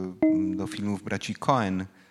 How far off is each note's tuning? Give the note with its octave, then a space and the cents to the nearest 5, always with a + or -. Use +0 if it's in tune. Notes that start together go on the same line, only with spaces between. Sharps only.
D#4 +15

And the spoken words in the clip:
do filmów braci Cohen,